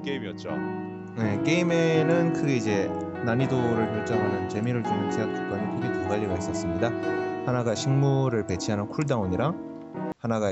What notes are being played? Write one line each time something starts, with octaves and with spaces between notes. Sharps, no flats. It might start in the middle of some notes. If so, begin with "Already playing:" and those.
Already playing: G#2 D#3 F#3
G#2 D#3 F#3 F#4
C#3 E3 A#3 C#4 E4
E5
F#4
C#3 E3 A#3 C#4 E4 F#4
F#2 E3 B3 D#4 G#4
G#4
F#4
F#2 E3 B3 D#4 E4
F#4
G#4
F#4
B2 F#3 C#4 E4 F#4
B2 F#3 C#4 E4 G#4
F#4
F#4
G#2 D#3 F#3 E4
F#4
G#4
G#2 D#3 F#3 E4
E4
F#4
D#3 A#3 E4 F#4
D#3 A#3 E4
D#3 A#3 C#4 E4
D#3 A#3 C#4 E4
D#3 F#3 B3 D#4